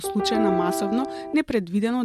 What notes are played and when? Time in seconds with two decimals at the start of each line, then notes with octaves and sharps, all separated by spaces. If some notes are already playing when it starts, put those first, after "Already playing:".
0.04 G4
0.20 G4
0.34 E4
0.48 G4